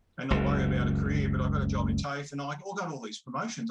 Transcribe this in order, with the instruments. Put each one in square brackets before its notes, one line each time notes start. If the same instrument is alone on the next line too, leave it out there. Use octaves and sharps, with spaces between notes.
[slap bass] F#1 C#2